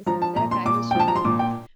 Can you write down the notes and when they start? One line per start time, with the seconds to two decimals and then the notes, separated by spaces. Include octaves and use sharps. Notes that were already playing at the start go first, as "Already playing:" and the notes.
0.06 F3 A#5
0.22 A5
0.36 A#2 A#5
0.51 C6
0.65 A#2 D6
0.91 G5
0.95 F3 A5
1.08 A#5
1.16 C6
1.25 A#2 D6
1.39 G5